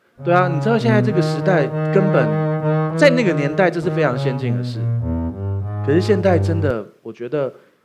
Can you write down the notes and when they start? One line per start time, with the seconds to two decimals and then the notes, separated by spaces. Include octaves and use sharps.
0.21 C#3
0.81 B2
1.12 D#3
1.42 D#3
1.72 D#3
2.63 D#3
2.93 E3
3.23 D#3
3.83 D#3
4.13 C#3
4.43 B2
4.74 A#2
5.03 E2
5.33 G2
5.64 G#2
6.24 G2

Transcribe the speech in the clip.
对啊，你知道现在这个时代根本在那个年代这是非常先进的事，可是现在真的，我觉得。